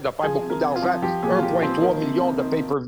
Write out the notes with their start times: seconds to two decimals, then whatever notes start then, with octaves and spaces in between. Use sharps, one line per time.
0.22 F3 G#4
0.42 C3
0.50 A#4
0.63 C3
0.76 F4
0.82 F3
1.02 F3 G4
1.23 A#2 G#4
1.36 F4
1.42 A#2 G4
1.62 F3 C4
1.81 D#3 A#3
2.01 C3
2.21 C3
2.41 D#3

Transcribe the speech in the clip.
de faire beaucoup d'argent. 1,3 million de pay